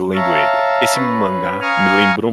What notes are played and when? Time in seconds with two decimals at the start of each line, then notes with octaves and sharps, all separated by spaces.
0.14 C#5 E5 F5 A5 A#5
0.93 C#4 B4
1.61 F5 G#5 A#5 C#6 D#6 F6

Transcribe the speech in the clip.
lendo ele. Esse mangá me lembrou